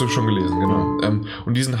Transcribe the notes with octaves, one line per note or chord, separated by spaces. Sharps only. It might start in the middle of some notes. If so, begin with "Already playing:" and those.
Already playing: A4 B5
D4
F4
D4
A4 A5
C6
D4